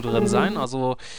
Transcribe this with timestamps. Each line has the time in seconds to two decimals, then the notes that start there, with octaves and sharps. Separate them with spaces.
0.07 G#4
0.12 A3
0.17 G3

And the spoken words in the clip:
drin sein, also